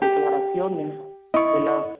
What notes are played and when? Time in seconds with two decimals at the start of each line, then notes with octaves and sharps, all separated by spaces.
0.02 G4
1.34 E4 D#5 C#6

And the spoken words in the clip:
declaraciones de las